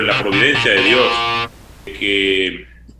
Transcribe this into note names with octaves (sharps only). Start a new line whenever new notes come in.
C3
C3
A#2
A#2
C3
A#2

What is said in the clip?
en la providencia de Dios que